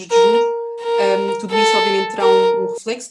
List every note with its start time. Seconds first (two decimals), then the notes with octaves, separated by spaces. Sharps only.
0.11 A#4
0.81 A#4
1.51 A4
2.21 A#4